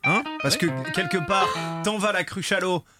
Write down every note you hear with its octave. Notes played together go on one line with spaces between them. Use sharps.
G5
D#4
D#5
C3
D#4
F4
C5
E3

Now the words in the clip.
hein? Parce Oui. que quelque part, tant va la cruche à l'eau